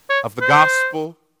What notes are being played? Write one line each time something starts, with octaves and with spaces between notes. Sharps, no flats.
C#5
C5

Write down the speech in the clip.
of the gospel.